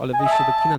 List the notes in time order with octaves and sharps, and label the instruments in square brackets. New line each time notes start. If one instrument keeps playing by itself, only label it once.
[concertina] G#5
D#5
E5
A5